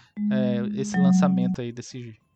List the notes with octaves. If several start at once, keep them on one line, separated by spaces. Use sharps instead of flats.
G#3
F#3